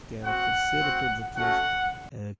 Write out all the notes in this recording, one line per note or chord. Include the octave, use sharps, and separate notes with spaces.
C4 F#4 F#5
C4 F#4
A3 C#4 F#4 F#5